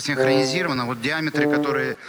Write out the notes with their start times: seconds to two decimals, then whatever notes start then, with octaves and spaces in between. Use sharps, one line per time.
0.17 C3
1.34 D3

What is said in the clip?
синхронизировано. Вот диаметры, которые